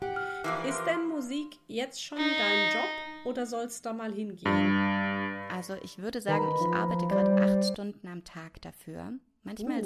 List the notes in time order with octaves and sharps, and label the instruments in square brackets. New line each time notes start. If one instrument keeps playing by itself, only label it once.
[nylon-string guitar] G4 [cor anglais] F#5
[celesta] F6
[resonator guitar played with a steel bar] E3 F3 A#3 [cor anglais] D4
[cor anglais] F4
[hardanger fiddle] D#4
[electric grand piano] G2
[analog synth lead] D#3 [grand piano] B4 A#5 B5
[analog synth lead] F3
[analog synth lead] G3 [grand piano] C5 D5